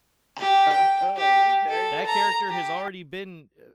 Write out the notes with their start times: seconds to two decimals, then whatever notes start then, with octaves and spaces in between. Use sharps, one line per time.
0.40 G4
0.72 G5
1.17 G4
1.69 A4
2.06 A#5
2.49 G4